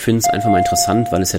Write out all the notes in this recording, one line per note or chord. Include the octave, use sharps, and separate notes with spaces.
F5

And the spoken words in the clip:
finde es einfach mal interessant, weil es ja